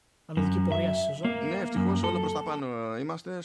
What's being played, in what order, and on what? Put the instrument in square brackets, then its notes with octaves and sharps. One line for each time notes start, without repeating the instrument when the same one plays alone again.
[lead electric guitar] F#2
E5
A#3
F#2
A4